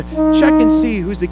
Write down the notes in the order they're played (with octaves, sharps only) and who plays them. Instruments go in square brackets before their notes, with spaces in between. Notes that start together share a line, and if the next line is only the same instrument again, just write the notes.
[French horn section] D#4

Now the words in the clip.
to check and see who's the